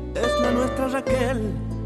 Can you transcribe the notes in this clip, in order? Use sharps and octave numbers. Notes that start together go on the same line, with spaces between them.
D5
A2
C5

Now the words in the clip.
es la nuestra Raquel.